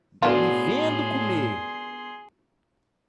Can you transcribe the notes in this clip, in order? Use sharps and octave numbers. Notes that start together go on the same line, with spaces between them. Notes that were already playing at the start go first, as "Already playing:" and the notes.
A2 D3 B3 D4 F4 F#4 G#4 C6